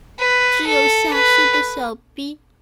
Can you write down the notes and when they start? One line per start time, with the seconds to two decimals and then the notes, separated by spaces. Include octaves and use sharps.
0.19 B4
0.67 A4
1.13 B4